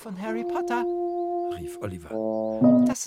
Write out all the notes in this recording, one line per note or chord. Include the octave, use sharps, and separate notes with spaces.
F4
A2
B2 D#5